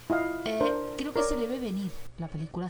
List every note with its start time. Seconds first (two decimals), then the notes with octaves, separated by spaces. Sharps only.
0.10 E4 F4 D#5 F5
0.60 D4 A#4 C5
1.16 A#4 C#5 D5